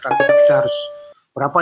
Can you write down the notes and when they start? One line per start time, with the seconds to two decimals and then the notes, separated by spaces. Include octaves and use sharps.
0.11 G#5
0.20 C#5
0.29 D5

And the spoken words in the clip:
target kita harus berapa